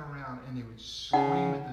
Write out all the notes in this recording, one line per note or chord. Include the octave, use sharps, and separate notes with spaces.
C#3 D#4 F#5